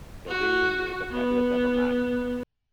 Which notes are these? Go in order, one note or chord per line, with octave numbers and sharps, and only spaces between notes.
F#4
B3